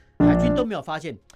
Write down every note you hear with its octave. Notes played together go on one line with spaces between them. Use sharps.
A#1 D4